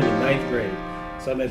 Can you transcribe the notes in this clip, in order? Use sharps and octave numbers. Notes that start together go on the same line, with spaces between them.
F3 D#4 F4 G4 C#5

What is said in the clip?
in the ninth grade, so I met